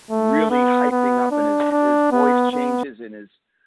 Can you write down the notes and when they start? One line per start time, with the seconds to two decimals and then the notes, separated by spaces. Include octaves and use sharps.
0.11 A3
0.50 B3
0.91 B3
1.31 D4
1.71 D4
2.11 B3
2.52 B3